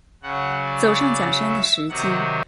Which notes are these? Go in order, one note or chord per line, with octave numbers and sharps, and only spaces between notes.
C#3 F#3 F#5
D5
E5
C3 D#3 F#3 F#5